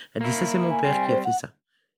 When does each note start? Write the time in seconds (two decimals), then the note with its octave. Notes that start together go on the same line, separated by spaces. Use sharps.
0.21 A#3 E4
0.71 G#5
0.84 G3 C4
1.08 C5
1.24 F#5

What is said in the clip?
Elle a dit, ça c'est mon père qui a fait ça.